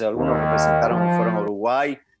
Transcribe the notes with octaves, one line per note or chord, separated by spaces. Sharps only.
D#2
F3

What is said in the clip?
Algunos representaron, fueron a Uruguay,